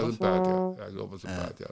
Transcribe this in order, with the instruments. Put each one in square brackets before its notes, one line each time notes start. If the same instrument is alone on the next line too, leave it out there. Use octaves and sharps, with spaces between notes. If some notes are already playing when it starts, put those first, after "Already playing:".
[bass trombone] F#3